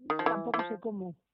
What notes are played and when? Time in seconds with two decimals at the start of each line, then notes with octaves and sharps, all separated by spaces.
0.10 D#3
0.19 F3
0.26 E3
0.54 E3
0.59 F3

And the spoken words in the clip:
tampoco sé cómo.